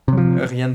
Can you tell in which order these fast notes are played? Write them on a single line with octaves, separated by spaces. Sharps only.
C3 F#3 F3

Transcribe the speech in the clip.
Ryan